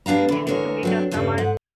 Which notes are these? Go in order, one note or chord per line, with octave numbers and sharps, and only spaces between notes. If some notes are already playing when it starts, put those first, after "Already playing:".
G3 B3 D4 F5 A#5
D3 E3
D3 E3 G#3 A#4 C#5
F#3 C4 D4
E2 G2 C#3 G3 A4
G#2 F#5